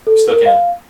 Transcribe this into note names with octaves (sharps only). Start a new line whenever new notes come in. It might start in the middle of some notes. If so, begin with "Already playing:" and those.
A4
A#4
F5